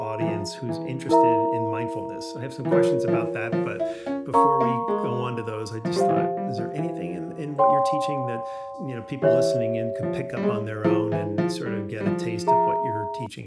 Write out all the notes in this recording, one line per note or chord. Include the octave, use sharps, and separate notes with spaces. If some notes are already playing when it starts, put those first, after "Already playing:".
Already playing: G#4 E5 A#5
E3
F3
E3
E4 A#4 E5 A#5
E3
F3 F4 A#4 C#5
F3
E3
F3
E4
C#4
C#4 A#4 F5 A#5 C#6
A#3
G#3
F3
G3 G4 C5 F5
E3
F3
G3
F3
E3
C#5 G5 C6
E3 G4 C#5 E5
F3
G3
G#3
F3 E4 G#4 C5
E3
F3
G3
G3
F3
G#4 E5 A#5